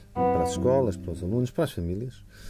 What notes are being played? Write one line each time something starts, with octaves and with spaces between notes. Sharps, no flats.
F#2 F#3 B3 C4 E4
F#2 F#3 C4 E4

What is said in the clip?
para as escolas, para os alunos, para as famílias,